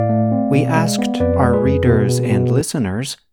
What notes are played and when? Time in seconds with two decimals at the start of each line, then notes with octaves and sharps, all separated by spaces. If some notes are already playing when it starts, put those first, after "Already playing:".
Already playing: A2 D5 F5
0.09 A3
0.32 C4
0.54 B2
0.76 G#3
0.98 B3
1.20 F2 B4 D5
1.43 G#3
1.53 G#4 B4
1.65 F2
1.87 B2
2.09 B2
2.31 B2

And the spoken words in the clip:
We asked our readers and listeners